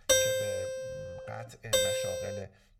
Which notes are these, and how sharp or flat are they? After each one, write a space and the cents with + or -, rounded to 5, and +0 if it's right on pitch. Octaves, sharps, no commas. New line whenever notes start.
C5 +0
C5 -5